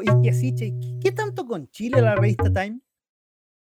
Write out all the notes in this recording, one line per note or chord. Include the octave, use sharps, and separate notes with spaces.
B2
A#2
A#2
F#2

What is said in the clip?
Ike Asiche. ¿Qué tanto con Chile la revista Time?